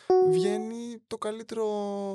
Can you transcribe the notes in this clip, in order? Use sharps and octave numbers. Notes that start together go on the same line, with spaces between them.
F#4